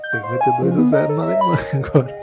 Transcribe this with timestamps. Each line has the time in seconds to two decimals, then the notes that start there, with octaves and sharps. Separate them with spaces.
0.04 G6
0.23 C5
0.41 G#5
0.62 F3
0.78 B3
0.92 D#5
1.09 A4
1.22 E5
1.41 B5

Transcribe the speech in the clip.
Tem que meter 2 a 0 na Alemanha agora.